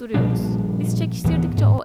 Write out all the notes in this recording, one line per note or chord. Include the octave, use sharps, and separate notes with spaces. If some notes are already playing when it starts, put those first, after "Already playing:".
A#2 F3 G3 D4
D1 E3 B3
G#2